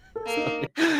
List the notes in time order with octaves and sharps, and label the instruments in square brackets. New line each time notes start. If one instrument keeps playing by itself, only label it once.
[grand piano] A4
[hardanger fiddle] A#3
[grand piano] D#4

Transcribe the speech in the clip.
Também.